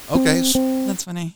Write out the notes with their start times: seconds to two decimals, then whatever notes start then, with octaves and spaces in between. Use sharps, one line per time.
0.15 C4
0.55 C4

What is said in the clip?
Okay, so That's funny.